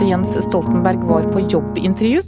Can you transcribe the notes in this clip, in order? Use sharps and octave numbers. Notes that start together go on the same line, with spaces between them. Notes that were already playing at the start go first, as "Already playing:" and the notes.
Already playing: A#2 A#5
G#3
A#2
G#3